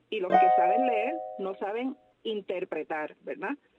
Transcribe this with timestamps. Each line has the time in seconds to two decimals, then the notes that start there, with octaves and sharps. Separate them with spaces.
0.30 C5 D#5 F#5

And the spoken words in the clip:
y los que saben leer no saben interpretar, ¿verdad?